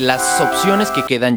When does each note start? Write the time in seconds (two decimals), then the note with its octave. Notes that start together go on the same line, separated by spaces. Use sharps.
0.15 C4 E4 G4 F#5
0.50 C4 G4 E5